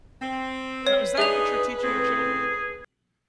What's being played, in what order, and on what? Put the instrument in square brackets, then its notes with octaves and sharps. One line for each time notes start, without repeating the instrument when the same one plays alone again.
[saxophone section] C4
[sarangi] B4 [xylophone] C#5
[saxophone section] D4 D#4 G#4 [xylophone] E5 F7
[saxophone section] A2 C#3 C4 [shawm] G#4